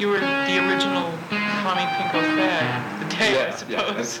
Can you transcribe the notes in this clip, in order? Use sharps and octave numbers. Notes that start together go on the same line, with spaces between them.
C#4
G#3
G5
D#4
B2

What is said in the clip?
You were the original commie pinko fag the day, yeah, I suppose.